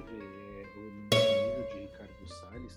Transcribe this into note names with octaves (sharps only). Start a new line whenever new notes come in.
C#5